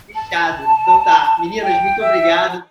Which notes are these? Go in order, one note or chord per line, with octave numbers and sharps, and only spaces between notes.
A5
G5
E5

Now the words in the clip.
fechado. Então tá. Meninas, muito obrigado.